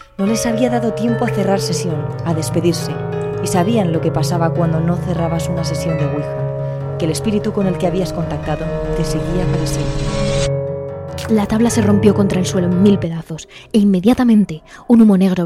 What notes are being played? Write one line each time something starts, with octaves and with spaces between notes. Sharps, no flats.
C#5
C2 D#5
C2
C2
C2
C3 A4
C2
C2
E3
A1
A1
A1
E3
A1 F#4
G#4
A1 F#4
A1 G#4
A1
C#3 C5
E3
E1
C#3
E3
E2
E3
E2
C#2 C#5
C#3
C#2 C#5
C#2
E5
C#2 D#5
C#2
C#3
C#2
F#1
F#1
F#1
F#1
D#3 D#5
F#1
F#1
E2
E3 D#5
D#2
D#2
C#3
D#2
C#3
E1
C#3
F#1 C#5
F#1
C#3
E3
F#1
E2
E2
C#3
G#4
G#2 A4
E3
A1
E3
A1
A1